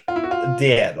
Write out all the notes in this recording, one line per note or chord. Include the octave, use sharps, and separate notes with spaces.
F4
E4
F#4
F4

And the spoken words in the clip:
deler